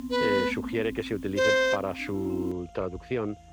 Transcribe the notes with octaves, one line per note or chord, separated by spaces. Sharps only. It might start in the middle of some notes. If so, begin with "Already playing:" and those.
Already playing: B3 C4
B3 B4
A3
B3
C4
C5
D4
E4
C4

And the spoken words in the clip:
eh, sugiere que se utilice para su traducción,